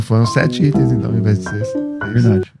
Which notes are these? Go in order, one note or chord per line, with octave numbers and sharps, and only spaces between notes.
C6
B2
G3
C2
F#2
G6
C5
D4
F#6
F#4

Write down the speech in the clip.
Foram sete itens, então, ao invés de seis. seis. Verdade.